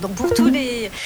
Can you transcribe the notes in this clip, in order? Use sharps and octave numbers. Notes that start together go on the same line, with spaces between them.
F4
A#4
A#3
C4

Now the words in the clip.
Donc pour tous les,